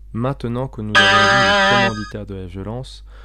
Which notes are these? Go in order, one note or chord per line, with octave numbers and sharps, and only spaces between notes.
G3 D#6 G6 G#6